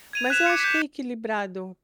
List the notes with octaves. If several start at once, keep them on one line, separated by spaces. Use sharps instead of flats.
G#6 D#7 F7
F#6 G#6 B6 E7 F7
D6 C#7
G6 B6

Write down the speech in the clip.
mas eu acho que é equilibrado.